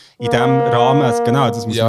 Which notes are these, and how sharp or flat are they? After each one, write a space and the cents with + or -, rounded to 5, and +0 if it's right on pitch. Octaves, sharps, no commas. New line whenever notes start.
A#3 +20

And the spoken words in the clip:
in diesem Rahmen, also genau, das muss Ja.